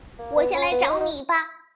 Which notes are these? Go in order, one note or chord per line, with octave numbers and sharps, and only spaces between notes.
A#3
B3
C#4
B3
C#4
D#4
D#4